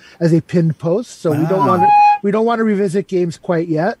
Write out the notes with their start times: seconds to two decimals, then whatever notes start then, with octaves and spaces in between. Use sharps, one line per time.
1.57 B5
1.67 D6
1.77 G#5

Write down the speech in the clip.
as a pinned post. So we don't Ah. want to we don't want to revisit games quite yet.